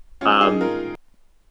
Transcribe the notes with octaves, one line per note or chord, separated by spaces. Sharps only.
C#4 F4
D#4 G#4
F4 A#4